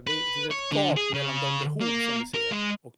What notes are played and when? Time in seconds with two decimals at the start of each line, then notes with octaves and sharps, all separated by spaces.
0.07 B4
0.51 C#5
0.72 D3
0.97 G#4
1.14 C#3
1.81 A#3
2.34 A#4
2.51 G#3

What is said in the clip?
det finns ett gap mellan de behov som vi ser och